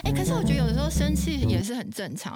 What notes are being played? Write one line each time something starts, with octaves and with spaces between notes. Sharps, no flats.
G1 C#3
E3
C2 D#3 E3 A3
C#2 F3 G3
F2 A2 B3